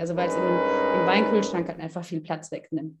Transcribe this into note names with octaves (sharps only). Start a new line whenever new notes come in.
G2 G#3 C#4 D#4 A#4 B4